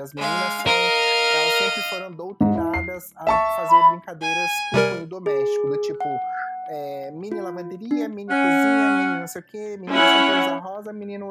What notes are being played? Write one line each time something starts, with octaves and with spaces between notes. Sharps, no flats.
G#3 F5
A#4 D#5 F5
G#2
E4
C7
E5 A5 C#6
B5
G#5
C3 G3 A#4
G#4
F#5
F4
D4
C#4 F#5
C#4 E4 C#5 F#5